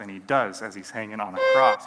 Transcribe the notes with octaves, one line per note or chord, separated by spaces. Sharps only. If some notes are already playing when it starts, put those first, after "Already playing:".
C5